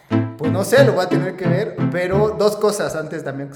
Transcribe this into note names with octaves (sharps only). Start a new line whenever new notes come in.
A2 A3 C4 E4
A2 A3 C4
C3 A3 C4
D3 C4 E4
C3 E3 A3
C3 E3 A3 C4
E2 D3 A3